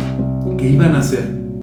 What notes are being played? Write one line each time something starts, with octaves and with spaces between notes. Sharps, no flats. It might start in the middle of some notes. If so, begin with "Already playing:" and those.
Already playing: C2
C2
F#3
A#2
C2
C2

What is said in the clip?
que iban a hacer